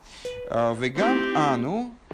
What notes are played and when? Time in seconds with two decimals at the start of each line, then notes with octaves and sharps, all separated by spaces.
0.25 B4
0.96 A3 C4 D#4 E4 G4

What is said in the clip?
А, вегам ану,